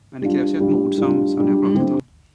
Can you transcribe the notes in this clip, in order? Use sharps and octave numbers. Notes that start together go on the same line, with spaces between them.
G3 D4 F4
G3 D4 F4
G3 D4 F4
G3 D4 F4
D3 G3 C4 E4 G4